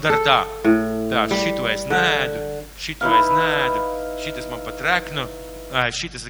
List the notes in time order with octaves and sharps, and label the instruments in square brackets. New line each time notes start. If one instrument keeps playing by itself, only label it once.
[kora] A4
A2
G3
D3
[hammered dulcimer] D#4 E4 B4 F5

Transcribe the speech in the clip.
dara tā? Tā, šito es nēdu, šito es nēdu, šitas man pat reknu, šitas